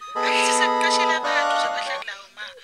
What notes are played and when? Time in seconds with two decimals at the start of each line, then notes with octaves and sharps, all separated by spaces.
0.01 D#6
0.16 B3 G#4 A4 D#5 B5
1.24 D4 D5 D#5 F5 C#6 F#6
1.86 C#5 G5 C#6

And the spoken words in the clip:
Angithi sakuqashela abantu nje abahlakulayo ma.